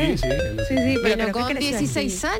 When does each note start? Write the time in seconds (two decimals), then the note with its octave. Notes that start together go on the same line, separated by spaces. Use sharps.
0.23 E5
0.31 C#5
0.39 C5
0.58 C#5
0.77 E5
0.96 A#4